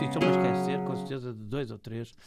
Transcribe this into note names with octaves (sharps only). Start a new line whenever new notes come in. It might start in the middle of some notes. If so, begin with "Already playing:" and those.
Already playing: C#3 G#3 B3
F#3 C#4 G#4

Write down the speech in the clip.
E estou-me a esquecer, com certeza, de dois ou três.